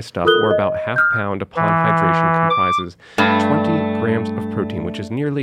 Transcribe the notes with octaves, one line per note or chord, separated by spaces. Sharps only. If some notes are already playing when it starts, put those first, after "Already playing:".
F4 A4 A#4 D#6 F#6 G7
D#5
D#6 F6 G6
E3
D6
G2 A3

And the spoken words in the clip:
stuff, or about half pound upon hydration, comprises 20 grams of protein, which is nearly